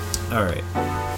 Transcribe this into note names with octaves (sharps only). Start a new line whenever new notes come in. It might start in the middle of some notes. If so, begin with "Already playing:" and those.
Already playing: A2 F3 G#3
D3 F3 B3 F#4 A4